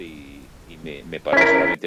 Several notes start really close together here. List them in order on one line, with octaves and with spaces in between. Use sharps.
C#4 E4 A#4